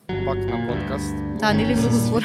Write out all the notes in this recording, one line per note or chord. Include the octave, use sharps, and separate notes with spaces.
G1 F#3
A#2
D2 G2
G1 D#3 C#4
E2 G2 A#2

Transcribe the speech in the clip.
пак на подкаст. Да, нели многу збор?